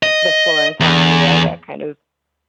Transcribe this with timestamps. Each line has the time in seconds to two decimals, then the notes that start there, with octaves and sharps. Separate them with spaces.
0.03 D#5
0.80 E2